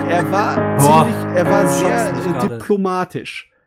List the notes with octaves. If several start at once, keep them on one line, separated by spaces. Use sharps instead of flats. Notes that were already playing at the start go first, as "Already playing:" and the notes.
Already playing: G#1 G#2 G#3 C#4
G#1 G#2 G#3 D#4
C#2 C#3 F3 C#4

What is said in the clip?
Er war ziemlich, er war sehr äh, diplomatisch.